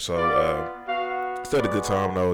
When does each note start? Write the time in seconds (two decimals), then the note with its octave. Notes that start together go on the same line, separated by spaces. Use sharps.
0.15 B3 F4 D5
0.86 B3 F#4 F5
1.57 G#3 B3 F#4 D5